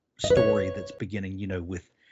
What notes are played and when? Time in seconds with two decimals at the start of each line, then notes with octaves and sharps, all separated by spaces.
0.24 D#5
0.30 B4
0.37 C#5